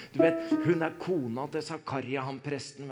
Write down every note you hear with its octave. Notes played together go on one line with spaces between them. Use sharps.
E4
D#4